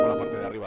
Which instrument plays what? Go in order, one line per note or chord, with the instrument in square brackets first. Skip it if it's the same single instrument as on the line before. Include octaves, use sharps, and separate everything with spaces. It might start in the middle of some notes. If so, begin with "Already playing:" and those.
Already playing: [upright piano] A#4 D#5